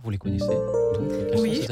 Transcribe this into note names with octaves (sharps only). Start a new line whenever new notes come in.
A#1 A#2 G3 D4
D5
A4 C5
C5
A#4 D5
A#1 A#2 G3 D4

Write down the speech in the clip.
vous les connaissez donc quels oui, sont ces